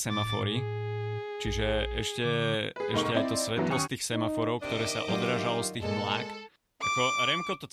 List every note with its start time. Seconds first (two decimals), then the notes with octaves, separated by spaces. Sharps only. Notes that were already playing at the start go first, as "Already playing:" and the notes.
0.11 A2 D6 A6
0.47 G#4
1.45 A#1
2.25 D3 D6
2.76 G#4 B4
2.93 F1 G#2 A#3 D#4 C#6
3.14 C4 D#4 E4 D5
3.56 G2 E3 F#3 B3
3.70 D#2 C#4 G#5 C#6 D#6 C#7
4.11 D#4
4.62 C3 D#3 D4 D#5 E5 D6
5.08 G2 F#3 F4 G4 D5
5.82 A#2 G#3 A#3 A4
6.81 D6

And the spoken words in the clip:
semafory, čiže ešte, ešte aj to svetlo z tých semaforov, ktoré sa odrážalo z tých mlák, ako Remko to